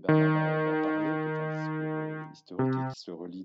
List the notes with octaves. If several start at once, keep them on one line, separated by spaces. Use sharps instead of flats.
D#3
C3